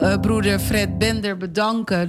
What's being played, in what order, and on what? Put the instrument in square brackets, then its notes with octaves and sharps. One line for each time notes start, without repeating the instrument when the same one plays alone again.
[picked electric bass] D2 G2 C4